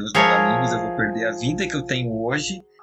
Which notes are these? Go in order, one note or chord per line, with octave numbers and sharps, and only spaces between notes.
F3 G#4 A#4 C#5 E5